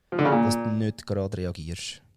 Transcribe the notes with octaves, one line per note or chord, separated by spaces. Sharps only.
F3
D3
C#3
A#2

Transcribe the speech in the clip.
Dass du nicht gerade reagierst.